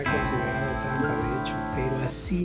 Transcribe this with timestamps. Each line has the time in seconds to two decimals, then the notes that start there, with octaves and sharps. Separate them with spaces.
0.06 C#2 A2 C4 E4
0.99 D3 A4 F6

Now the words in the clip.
ha considerado trampa de hecho, pero así